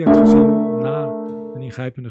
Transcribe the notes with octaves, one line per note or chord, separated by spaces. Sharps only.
A3 D4 A#4 E5